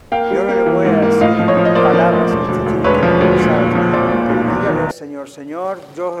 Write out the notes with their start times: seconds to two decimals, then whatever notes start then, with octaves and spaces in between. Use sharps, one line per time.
0.12 A#3 F5 G5
0.30 G3
0.49 A#3
0.66 E3
0.85 G#2
1.02 A#3
1.21 A2 D#5 F5
1.39 F3
1.48 C#5 D#5
1.57 F3
1.65 D#5
1.75 A#3 C5 D5
1.93 F3
2.12 A1
2.30 E1
2.48 D2
2.66 D2
2.84 E1 B4 C#5
3.03 F3
3.21 D2
3.39 A#2
3.58 B1
3.75 F3
3.93 F3 C5 D5
4.12 A#2
4.29 B1
4.48 E2
4.67 D#3